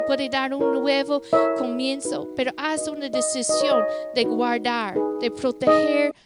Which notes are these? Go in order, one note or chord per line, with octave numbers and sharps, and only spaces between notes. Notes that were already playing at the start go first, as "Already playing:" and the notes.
Already playing: E4 A#4 C#5 D#5
E4 A#4 C#5
E4 A#4 C#5 E5
D#4 F#4 B4
D#4 F#4 B4 D#5
D#5
D#4 F#4 B4 D#5
C#5
D#5
D#4 F#4 B4
D#4 G#4 B4
D#4 G#4 B4 D#5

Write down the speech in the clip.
puede dar un nuevo comienzo, pero haz una decisión de guardar, de proteger